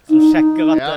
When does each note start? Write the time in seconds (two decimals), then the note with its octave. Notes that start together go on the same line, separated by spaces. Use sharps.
0.10 D#4